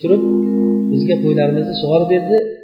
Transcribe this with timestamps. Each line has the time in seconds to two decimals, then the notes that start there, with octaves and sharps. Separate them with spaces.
0.05 G#3 C4 F4 A#4
0.42 G#3 C4 F4 A#4
0.79 G#3 C4 F4
1.17 G#3 C4 F4
1.54 D#4 A#4 F5
1.92 D#4 A#4 F5